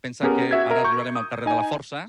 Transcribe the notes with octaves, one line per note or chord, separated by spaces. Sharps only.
B3 C#4 G4 G#4 A#4
F#4 E5 G#6
A#4
C#6 G6
D#6
D#4 G#5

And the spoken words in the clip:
Pensa que ara arribarem al carrer de la Força.